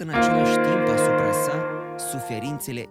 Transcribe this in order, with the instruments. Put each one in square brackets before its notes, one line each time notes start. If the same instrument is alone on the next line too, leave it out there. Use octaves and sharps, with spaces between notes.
[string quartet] D#3 C5 [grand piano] A#3 F4